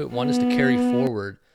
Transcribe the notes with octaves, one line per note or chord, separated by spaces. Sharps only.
B3